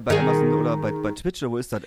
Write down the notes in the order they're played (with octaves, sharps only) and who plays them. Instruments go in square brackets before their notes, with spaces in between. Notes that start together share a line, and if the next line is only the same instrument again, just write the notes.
[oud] D#3 G#4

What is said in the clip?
bei Amazon oder bei, bei Twitch, oder wo ist das?